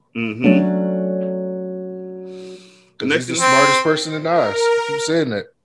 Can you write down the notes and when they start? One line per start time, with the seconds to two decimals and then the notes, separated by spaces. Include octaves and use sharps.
0.44 F#3 A3 C#4 D4
3.38 C4
4.29 A#4